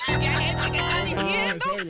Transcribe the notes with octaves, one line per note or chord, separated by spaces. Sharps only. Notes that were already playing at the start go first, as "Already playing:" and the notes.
E1 B1 A#6 E7
F5 B5 C6
G3